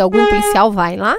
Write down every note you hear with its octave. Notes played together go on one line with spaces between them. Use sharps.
G#4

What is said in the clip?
Algum policial vai lá?